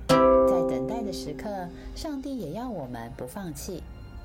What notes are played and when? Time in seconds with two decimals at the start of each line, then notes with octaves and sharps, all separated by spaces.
0.09 C4 E4 G4